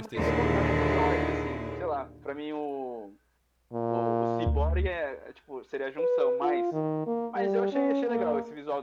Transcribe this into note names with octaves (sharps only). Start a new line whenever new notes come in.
D#2 A#2 D3 E4 G#4
A#2
D2
B4
F4
D#3
A#3
G3
C#4
A#3